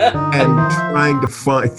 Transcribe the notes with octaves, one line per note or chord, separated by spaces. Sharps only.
D3 D#4
D#4
D#3
E3 C5
F3
E5
C4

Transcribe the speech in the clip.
and trying to find.